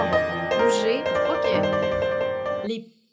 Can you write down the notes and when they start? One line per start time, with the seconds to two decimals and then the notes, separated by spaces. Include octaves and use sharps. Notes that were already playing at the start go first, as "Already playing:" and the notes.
Already playing: F2 D#3 D5 D#5
0.13 D#5
0.51 C5
0.59 A#4
1.06 C5
1.15 D5
1.25 C5
1.35 D5
1.44 C5
1.52 G2 D#3 D5
1.63 C5
1.73 D5
1.83 C5
1.91 D5
2.02 C5
2.11 D5
2.21 C5
2.46 D5